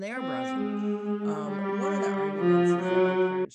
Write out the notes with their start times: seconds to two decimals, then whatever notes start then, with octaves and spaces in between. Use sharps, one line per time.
0.14 C4
0.59 G#3
1.03 G#3
1.48 G3
2.38 F3
2.82 F#3